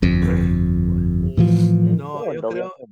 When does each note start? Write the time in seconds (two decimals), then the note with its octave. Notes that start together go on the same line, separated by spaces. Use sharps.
0.02 G1 F2
1.37 A2 E3 F3